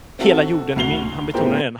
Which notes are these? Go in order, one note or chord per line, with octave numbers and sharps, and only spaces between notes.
C4 F#4 A4
D2 F#4 C7 F7 G7
A2 B3 G4 G#4 A#4 C5